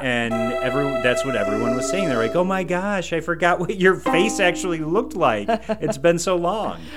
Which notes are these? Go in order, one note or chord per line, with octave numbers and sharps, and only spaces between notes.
F#4 E5 G5
C#4 G4 G#4
C4 D#4 C5 C6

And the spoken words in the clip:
And every that's what everyone was saying. They're like, "Oh my gosh, I forgot what your face actually looked like. It's been so long."